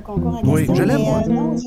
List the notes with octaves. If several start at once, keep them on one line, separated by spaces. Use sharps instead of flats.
E2 F3
G2 C3
C#3 F3 F#3 C4
D3 A#3
E2 G#3
E3 A#3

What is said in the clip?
concours en Oui, question. je l'aime, moi. euh, non,